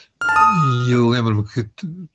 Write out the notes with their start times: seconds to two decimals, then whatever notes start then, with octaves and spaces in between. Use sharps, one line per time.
0.21 F6
0.29 A5
0.36 D#6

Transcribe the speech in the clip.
e eu lembro-me que